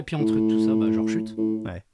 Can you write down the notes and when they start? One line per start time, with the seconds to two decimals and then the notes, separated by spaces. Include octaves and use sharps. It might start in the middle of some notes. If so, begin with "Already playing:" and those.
0.20 A2
1.37 A2